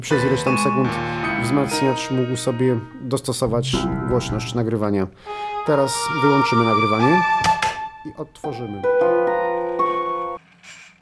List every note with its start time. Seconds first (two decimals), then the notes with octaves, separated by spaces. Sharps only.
0.10 D#2 B4 B5 A6 B6
0.46 G#3 G#5 C#6 D#7 E7
0.84 D#2 A#2
1.23 C#2 E4 D#6 G6 C#7
1.69 D#4 A#4 D#7
3.46 C3
3.73 C2 F#3
3.92 D#4
4.11 C#4
4.29 A#2
5.27 G#4
5.66 A#4
5.98 D6
6.99 A5
8.44 G5
8.83 B4
9.01 F3
9.27 A#5
9.79 C#6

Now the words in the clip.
przez ileś tam sekund wzmacniacz mógł sobie dostosować głośność nagrywania. Teraz wyłączymy nagrywanie i odtworzymy.